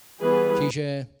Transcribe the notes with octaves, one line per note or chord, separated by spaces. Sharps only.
E3 G3 B3 G#4 B4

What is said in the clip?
Čiže